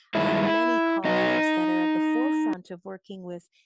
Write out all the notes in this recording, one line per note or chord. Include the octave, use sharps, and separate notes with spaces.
G2 D#3 G#3 E4
B2 F#3 B3 D#4